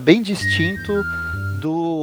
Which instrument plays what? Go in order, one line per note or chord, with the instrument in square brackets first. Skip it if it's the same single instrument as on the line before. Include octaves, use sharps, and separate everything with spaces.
[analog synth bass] G2 [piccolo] A#6
[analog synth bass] E2 [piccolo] G6
[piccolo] F6
[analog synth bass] G2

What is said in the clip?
bem distinto do